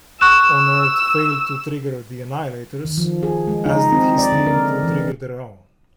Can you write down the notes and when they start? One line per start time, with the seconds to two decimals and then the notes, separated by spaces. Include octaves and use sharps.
0.21 C#6 E6 F#6 E7
2.85 D#3
2.98 F3
3.23 G#4
3.47 G#3
3.66 D#4
3.92 C4
4.18 D5
4.32 D3
4.46 A#4
4.83 E3